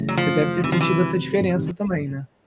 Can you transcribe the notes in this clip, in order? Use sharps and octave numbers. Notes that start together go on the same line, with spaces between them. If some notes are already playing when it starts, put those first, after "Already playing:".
Already playing: F#1 F#2 C#3 E3 A3
F#3
F3
C3 D#3 E3 F#3
F3
E3
C3 D#3 G3